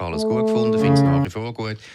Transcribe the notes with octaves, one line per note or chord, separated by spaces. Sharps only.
A3
C#3